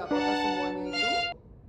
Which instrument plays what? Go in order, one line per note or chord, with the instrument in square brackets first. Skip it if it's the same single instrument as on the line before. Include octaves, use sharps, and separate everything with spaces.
[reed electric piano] D4 B4 A#5 [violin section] F#5 A5
[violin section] F5 F6